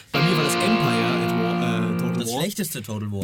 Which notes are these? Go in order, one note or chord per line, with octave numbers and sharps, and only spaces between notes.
F3 A#3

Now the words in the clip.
Bei mir war das Empire at War, äh, Total das War. Das schlechteste Total War.